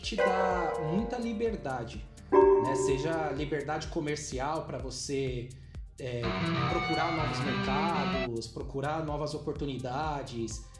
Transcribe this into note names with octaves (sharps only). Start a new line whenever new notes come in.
A#2 B4 C5 D5 G5 B5
D4 F#4 G4 D5 A#5 C#6
F#2
E3
C2
F#5
F5
B2
G3
F#3
E5